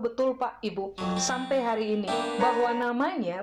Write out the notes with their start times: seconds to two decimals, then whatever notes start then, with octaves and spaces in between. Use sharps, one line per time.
0.98 F2 F#3
1.17 C4
2.08 A#3 B3 D4 E5 G5
2.40 B4 C#5 A#5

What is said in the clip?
betul Pak Ibu sampai hari ini bahwa namanya